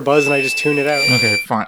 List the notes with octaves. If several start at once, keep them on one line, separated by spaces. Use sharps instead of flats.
E7
D7